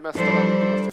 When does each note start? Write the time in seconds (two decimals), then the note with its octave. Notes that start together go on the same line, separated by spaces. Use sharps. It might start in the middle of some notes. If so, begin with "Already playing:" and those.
0.15 E3 F3 G3 D4 A4 C5